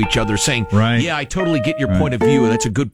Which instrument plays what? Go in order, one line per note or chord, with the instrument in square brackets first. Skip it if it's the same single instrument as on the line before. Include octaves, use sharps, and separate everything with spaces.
[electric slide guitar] A#4 G5 A5
D#5
[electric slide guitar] A#3 [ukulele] A4